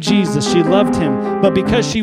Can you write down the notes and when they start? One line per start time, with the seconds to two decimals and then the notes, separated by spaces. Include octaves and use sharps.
0.07 G#3 B3
0.26 G#3
0.46 B3 G4
0.66 B3 C4
0.86 G#3
1.06 G#3
1.25 G4
1.45 C4
1.65 D3 G#3